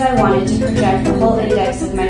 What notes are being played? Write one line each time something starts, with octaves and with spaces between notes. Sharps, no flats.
A2 C3 G5
C5
F2 A2
C5
A2 C3 B4
G4
G3 B3 E4
G4
A4
B4
C5
E4